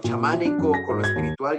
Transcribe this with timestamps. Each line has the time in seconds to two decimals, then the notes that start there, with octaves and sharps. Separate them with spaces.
0.04 A#2
0.33 F3
0.45 D4
0.59 F#2
0.74 A#6
0.89 G#2
1.04 G#6
1.16 D#2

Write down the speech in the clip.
chamánico, con lo espiritual,